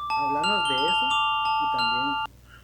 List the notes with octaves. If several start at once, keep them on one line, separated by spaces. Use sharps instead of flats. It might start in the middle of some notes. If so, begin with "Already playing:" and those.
Already playing: D6
A5
F6 F7
G7
A5
F7
D6 F7
A5
F6 F7